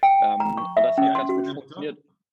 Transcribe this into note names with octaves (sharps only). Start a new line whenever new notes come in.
G5
A#5
C#6
E5
C#4
C6
F#4